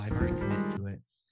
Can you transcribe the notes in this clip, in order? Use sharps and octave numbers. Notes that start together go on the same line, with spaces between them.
G2 D#3
F2 F3
G2 F3
G2 G3
G#3